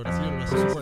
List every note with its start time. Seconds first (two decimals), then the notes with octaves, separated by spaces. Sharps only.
0.05 F2
0.51 C3 G3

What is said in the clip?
brasileño lo hace Mm.